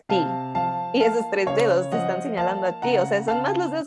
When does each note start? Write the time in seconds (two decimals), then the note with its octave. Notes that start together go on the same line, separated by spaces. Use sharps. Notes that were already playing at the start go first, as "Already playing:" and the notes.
0.09 C3 F5 A5
0.55 F3 F5 A5
1.00 A#3 F5 A5
1.46 C#3 C#5 F5
1.92 F3 D#5 F#5
2.37 A#3 F5 A5
2.82 C#3 F#5 A#5
3.28 C#3 F5 A5